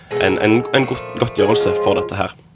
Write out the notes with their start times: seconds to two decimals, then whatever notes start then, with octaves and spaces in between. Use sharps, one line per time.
0.11 B2 G#3 A4
0.75 A#2 F3 A3
1.38 A2 F3 G#3 G#4
1.49 F#4
1.60 F4